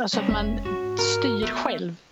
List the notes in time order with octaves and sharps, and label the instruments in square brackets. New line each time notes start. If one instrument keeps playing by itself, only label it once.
[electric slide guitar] G3 C5 [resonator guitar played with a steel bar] C#4
[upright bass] F1 G#3 [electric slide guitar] E5
[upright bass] G#2 [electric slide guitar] F#4
[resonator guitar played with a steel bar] A#4
[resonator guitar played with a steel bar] A3 [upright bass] B3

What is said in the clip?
Alltså att man styr själv